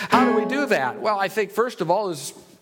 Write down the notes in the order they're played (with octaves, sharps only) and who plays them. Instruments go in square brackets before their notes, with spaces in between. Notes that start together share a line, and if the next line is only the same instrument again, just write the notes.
[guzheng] G#3 A3 C#5 [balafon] B3 C4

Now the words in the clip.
How do we do that? Well, I think first of all is